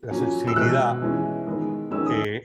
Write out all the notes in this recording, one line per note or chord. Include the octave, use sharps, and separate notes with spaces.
A#2 F#3 C#4
E6
B2 G#3 B3 F#6
E3 G#3 C#4
D#3 G#3 B3
D#3 G#3 C#4 E6
D#6